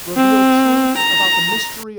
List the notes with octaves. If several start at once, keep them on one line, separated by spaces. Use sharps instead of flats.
C4
A#5